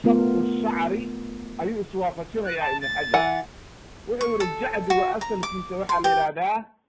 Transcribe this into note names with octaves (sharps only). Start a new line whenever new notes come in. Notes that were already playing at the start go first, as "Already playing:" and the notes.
A3 B3 F4 A#4
F#6
A5
A6
E3 F#5
C#6
A4
F#4
A#5
D6
C6
G4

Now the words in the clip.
sabtu shacri ayuu iswaafajinayaa ibnu xajar. Wuxuu yihi jacdigu asalkiisa waxaa la yidhahdaa